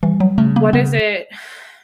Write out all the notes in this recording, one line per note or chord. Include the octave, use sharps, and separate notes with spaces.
E3 G3
F#3
C#3 A3
A#3
C#3 B3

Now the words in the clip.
what is it